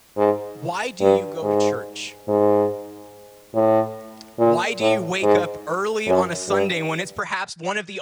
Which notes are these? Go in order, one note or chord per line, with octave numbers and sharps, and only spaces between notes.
G#2
G2
G#2
G#2
A2
A#2
A2
G#2
F#2
G2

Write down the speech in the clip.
Why do you go to church? Why do you wake up early on a Sunday when it's perhaps one of the